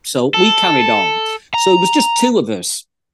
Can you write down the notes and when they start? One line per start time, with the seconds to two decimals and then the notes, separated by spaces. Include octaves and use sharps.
0.34 A4
1.54 A#5